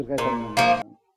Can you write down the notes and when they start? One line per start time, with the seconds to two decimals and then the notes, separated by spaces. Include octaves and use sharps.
0.18 A#2
0.57 F3 A#3